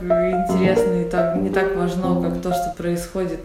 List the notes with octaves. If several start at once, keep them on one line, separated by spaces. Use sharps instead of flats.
E5
F5
F#2
A#1
A#4
E5
G2
G4
F2
F5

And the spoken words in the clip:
интересно и так, не так важно, как то, что происходит